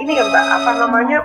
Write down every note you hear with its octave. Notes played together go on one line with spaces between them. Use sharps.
C#4 E5 D#6
B3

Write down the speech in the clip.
ini ya Mbak, apa namanya